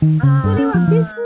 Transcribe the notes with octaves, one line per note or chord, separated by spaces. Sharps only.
D#3
C#3
G2
C#4
F3
E3